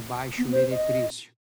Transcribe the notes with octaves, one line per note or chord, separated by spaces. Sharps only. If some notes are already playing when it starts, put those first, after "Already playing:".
B3
C5
D#5